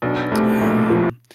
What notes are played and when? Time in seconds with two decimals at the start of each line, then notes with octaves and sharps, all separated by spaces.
0.02 B1 B2 D4
0.32 C2 C3 A3
0.61 A#1 A#2 A3
0.90 F3